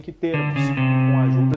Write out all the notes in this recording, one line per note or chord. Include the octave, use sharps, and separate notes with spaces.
D3
C#3
C3